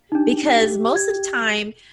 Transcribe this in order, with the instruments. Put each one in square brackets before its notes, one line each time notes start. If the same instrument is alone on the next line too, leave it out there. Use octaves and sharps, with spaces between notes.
[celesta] D4 D#4 [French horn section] G4
[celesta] G#6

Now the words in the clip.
Because most of the time